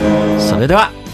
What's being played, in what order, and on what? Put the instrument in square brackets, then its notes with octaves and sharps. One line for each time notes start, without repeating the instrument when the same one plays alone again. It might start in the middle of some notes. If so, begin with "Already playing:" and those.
Already playing: [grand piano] D#2 D#3 G#3 B3 [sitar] G#2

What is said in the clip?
それでは